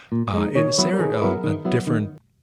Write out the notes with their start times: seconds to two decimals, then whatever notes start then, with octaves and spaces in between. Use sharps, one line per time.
0.12 A#2
0.34 G#3 D#4
0.55 D#3 C#5
0.78 F#3 B3 E4 B4
0.94 A#4
0.99 D#3 G#4
1.14 B4
1.21 F#3 B3 E4 A#4
1.44 D#3
1.65 F#3 B3 E4
1.87 D#3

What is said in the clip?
Uh, is there a, a different